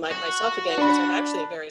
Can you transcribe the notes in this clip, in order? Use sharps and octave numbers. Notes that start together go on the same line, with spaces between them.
F#4
D4 B5